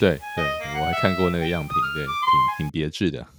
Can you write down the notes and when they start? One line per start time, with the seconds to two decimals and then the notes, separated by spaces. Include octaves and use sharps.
0.21 G#5
0.37 D#5
0.60 A#3
0.74 F#5
0.92 E5
1.40 G5
1.70 D#6
1.82 F6
2.08 D6
2.22 C6
2.48 G#5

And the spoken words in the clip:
对对对，我还看过那个样品，对，挺挺别致的。